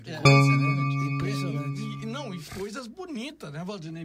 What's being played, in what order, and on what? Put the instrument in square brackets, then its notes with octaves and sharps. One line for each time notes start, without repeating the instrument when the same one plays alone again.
[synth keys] C#3 D6 C#7 D#7